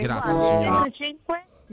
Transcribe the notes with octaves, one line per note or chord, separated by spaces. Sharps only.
D3 E3
F#3 A3 D4 F#4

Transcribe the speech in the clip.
Grazie, Guardi, signora. 335